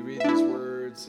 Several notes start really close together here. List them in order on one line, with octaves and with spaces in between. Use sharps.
E5 D4 E4